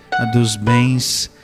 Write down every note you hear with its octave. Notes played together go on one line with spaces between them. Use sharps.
F#5
B4